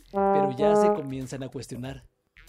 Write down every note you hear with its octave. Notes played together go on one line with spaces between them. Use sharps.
G3
G#3